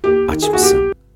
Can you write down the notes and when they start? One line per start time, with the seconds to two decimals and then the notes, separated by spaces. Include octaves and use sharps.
0.04 D#2 G4
0.30 D#3
0.42 G#4
0.53 D#2 F#4
0.63 G4